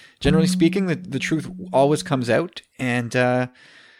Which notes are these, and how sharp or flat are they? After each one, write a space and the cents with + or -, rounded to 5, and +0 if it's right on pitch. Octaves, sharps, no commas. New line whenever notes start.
F#3 -20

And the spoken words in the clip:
generally speaking, the, the truth always comes out, and uh,